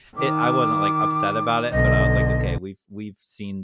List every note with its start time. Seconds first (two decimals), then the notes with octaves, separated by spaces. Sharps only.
0.17 D#3 D6
1.72 B1 D3 D#5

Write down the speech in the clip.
it, I wasn't like upset about it, but I was like, okay, we've we've seen